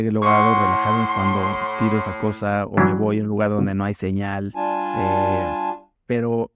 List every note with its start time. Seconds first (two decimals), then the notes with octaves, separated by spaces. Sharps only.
0.22 A2 F#5 C6 C#6
2.77 E3 F#3 C#4 D4 E4
4.55 G3 D4 F4 G#5 A5